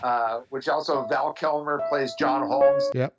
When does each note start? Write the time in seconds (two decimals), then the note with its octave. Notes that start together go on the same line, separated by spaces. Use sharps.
0.94 E5
1.79 E5
2.20 D4
2.61 C#5